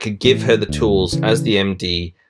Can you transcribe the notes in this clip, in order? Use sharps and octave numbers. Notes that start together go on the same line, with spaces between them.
A2 E3
D2
C#3 E3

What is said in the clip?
could give her the tools as the MD